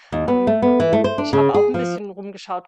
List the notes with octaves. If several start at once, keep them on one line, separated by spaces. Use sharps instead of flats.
D#2
B3
A3
B3
E3
A3
C5
D4
C#3
G#4
F3